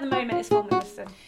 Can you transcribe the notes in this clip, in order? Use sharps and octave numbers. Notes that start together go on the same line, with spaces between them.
F#4
F4
G#4
F#4